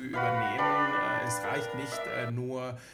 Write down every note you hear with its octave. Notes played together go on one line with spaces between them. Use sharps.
F#4 B4 F5
D4 B4 G5
A#4
E5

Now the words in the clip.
übernehmen. Äh, es reicht nicht äh, nur,